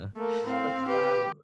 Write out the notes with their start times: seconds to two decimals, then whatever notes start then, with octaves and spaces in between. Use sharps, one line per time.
0.16 A3 A#3
0.44 A2 C4 F5
0.88 G4 B4